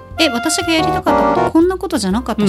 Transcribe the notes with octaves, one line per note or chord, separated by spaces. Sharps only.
F5
D#2 F#4
G3 A#3 C#4 D4
B2 E3 F4 F#4 A#4